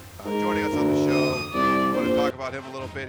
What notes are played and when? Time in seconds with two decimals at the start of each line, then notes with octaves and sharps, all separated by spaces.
0.25 G#2 A#4
0.72 D2
1.09 D#6
1.54 C2 D5
1.93 A#1 C5